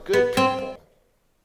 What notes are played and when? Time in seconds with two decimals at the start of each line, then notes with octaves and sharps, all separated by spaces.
0.13 B3
0.37 C4